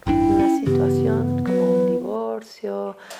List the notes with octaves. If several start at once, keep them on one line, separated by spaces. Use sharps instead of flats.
G#1 F#2 D4 E4 G5
C#4
G2 C#3 E3 B3 G4
F#3 B4